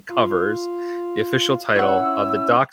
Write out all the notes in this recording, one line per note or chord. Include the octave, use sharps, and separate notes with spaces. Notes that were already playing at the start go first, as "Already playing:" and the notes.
F4
C#4 E4 C#5 F#5 E6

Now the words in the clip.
covers, the official title of the doc